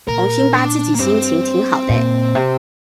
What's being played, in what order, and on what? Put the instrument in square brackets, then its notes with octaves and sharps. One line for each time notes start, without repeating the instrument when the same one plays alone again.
[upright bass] A#2 [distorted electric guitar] A#4
[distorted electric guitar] D4
A#3
[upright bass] G2 [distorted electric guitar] C4
[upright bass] A#2
C3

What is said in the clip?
红心巴自己心情挺好的。